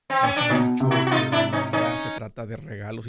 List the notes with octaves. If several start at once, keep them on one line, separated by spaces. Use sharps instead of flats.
C4
C#4
D4
B2 C#4 D#4
C3
E4 F#4
F#4
D#4 F4
D4 E4
C#4 D#4
C#4 D#4